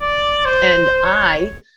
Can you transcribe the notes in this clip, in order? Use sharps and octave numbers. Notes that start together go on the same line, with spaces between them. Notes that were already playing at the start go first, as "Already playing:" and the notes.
Already playing: D5
C5
C#5